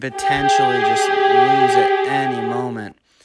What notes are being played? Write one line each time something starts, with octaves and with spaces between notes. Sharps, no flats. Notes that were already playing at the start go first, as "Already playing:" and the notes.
G4 G#4